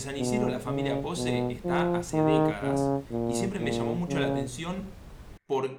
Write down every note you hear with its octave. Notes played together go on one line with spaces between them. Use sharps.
B2
C#3
B2
F3
D#3
C#3
A#2
A#2
C#3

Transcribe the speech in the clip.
San Isidro la familia Pose está hace décadas y siempre me llamó mucho la atención por